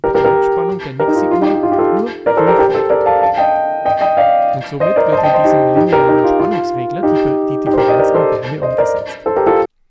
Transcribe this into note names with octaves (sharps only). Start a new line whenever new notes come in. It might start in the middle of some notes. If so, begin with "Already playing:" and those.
G4 A#4
G4 A#4
G4 A#4
G4 A#4
D#4
F4
F4
D#4 G4
G4
F4
G4
F4 A4
A#4 D5
A4 C5
G4 A#4
G4 A#4
A4 C5
A#4 D5
F5 A5
F5 A5
D#5 G5
D#5 G5
D#5 G5
D5 F5
C5 D#5
A#4 D5
C5 D#5
A5
D#5 G5
C5 D#5
D#4 G4
D#4 G4
G4 A#4
D#4 G4
F4
F4
D#4 G4
D#4 G4
C5
G4 A#4
D#5 G5
A#4 D5
A4 C5
C5 D#5
A#4 D5
A4 C5
G4 A#4
F4 A4